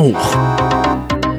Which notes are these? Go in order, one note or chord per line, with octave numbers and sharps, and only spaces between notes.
D#4 E4 F#4 G#4 F#5 G5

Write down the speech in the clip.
hoch.